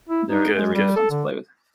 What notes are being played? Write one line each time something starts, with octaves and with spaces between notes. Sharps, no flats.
E4
D#4
G#3
G3
A4
D3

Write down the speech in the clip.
They're Good, they're really good. fun to play with.